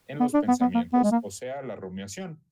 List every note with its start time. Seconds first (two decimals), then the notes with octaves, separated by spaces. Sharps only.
0.20 B3
0.34 D4
0.48 B3
0.61 B3
0.74 A#3
0.93 B3
1.04 G#3
1.11 A#3